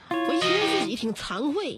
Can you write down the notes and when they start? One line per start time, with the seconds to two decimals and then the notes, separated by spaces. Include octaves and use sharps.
0.11 E4 F4 C#5
0.42 F3 D#4 F#4 D#5
0.61 E4 G4